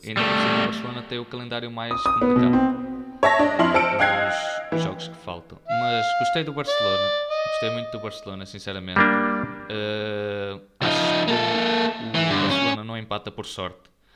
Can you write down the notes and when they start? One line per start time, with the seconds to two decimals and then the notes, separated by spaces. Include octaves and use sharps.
0.17 G3 A3
1.91 D#6
2.06 D#6
2.22 B3
2.36 B2
2.53 C4
3.23 C#5 E5 A5 A#6
3.39 D4 D#5
3.59 F2 E4 C6 F6 F#7
3.74 C5 A5 E6 C#7 D7
3.99 D#5 F5 G5 F#6 G#6 C7
4.72 E3
5.68 F5
6.68 D5
7.31 D#5
8.96 G3 A#3 D4
10.83 F3 D#4
11.28 A#3 A4
12.15 E3
12.30 G2 D3
12.50 C#4